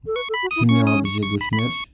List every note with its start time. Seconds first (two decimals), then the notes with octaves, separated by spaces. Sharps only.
0.06 A4
0.16 B4 C#6
0.29 A4
0.34 B5
0.43 F#4
0.51 D#6
0.56 E4
0.69 C#4 C#6
0.87 D#6
1.05 C#6
1.23 C#6
1.41 B5
1.53 B5
1.59 C#6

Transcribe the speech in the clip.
Czym miała być jego śmierć?